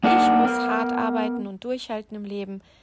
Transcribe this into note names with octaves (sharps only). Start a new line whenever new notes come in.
A#3 D4 D#4 A#4 F#5
B3 A#4